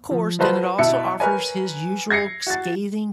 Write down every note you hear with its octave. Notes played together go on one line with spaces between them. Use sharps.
F3
F#3 F4 A4 B4 C5 D#5
B2 E4 E5 A5 C#7
A#4 B4 C#5 D#5 G#5
G#6 A#6 C7 C#7
F#4 A6